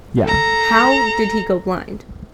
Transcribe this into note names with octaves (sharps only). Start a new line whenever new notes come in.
A4 A#5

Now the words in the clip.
Yeah. How did he go blind?